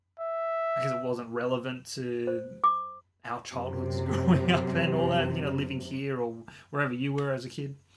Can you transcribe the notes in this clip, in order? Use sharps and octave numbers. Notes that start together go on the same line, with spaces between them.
E5
C5
D6
F#2 C3